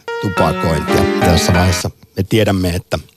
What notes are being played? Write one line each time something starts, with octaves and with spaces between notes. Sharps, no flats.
A#4
F#3 A#5 E6 F6 E7
G3 G#3 D4 F4 G4
G#3 A3 G4 D#5 F#5 G5
F2 D#5 F#6 D7